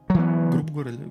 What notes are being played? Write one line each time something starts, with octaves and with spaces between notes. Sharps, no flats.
E3 F#3 B3